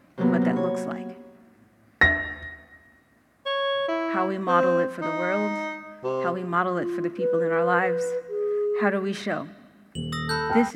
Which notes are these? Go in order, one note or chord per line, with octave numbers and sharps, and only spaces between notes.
C3 F#3 A#3 B3 A#4
C3
C#5
A#6
C#5
E4
C4
D#4
C3
F4
B4
B4
G#4
D#1 F#7
D#6 E6 A#6
A4 B5 F#6 G6
G5 A5 F6